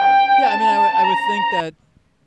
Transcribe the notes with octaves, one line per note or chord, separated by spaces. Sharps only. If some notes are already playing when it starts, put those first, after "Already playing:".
Already playing: G5
A5
A#5